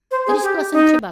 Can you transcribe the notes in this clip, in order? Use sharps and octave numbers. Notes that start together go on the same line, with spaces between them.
C5
G#4
G4
D#4